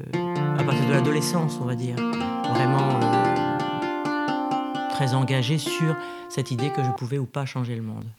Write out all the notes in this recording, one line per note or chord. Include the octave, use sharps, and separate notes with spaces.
F3
D3
F3
A#3
A#3
F3
F3
A#3
A#3
C4
D4
F4
G3
C4
D4
G4
F4
D4
D4
F4
D4
C4
C4
D4
F4
G4